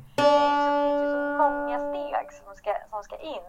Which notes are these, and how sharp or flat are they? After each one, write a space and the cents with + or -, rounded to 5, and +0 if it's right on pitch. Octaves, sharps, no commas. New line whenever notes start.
D4 -30